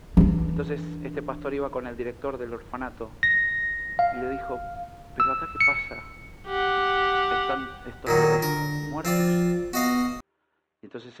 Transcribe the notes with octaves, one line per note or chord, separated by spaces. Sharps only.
E3 D4
A#6
F5
E6
C#7
G4 F#5
A#2 D#3 F#3
D3 A#4
F3 C4 F4 D5
B3 F#4 D#5 F5